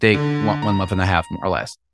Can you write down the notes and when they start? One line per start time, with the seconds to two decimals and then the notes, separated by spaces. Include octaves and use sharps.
0.14 D3
0.62 A#5